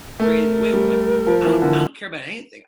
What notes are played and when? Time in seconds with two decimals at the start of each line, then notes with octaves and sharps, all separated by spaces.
0.20 A3 A#4
0.73 G3
1.27 F3
1.45 E3
1.62 D3